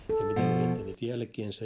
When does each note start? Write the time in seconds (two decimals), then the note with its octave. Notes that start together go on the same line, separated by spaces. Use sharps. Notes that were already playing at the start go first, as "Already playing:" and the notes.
0.09 A4
0.36 B2 F3